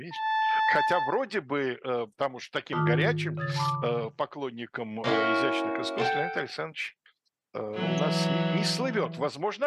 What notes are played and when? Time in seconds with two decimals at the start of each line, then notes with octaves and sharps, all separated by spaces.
0.12 A5
2.73 G#2 D#3 F4 A5 D6 D#6
3.37 C#3 D#6 G#6 A6
3.56 A5 B5 D6
5.04 A#3 C#4 E4 F#4
5.98 A4 F#5 G5
7.74 E3 F#3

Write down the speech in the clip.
Видишь? Хотя вроде бы, э, потому что таким горячим э, поклонником э, изящных искусств Леонид Александрович у нас не, не слывет. Возможно,